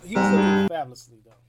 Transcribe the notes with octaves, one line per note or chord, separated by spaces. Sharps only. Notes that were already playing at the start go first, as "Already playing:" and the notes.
G#2 G3
G2